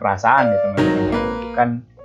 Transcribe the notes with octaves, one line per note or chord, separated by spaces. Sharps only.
D5 F5
G#1 C#2 D#3 F#3 D#4
A#3 B4